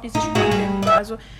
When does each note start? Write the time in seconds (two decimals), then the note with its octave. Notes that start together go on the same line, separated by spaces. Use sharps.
0.15 D#4
0.35 G2 G#3 F#4
0.51 G3
0.82 D5 E5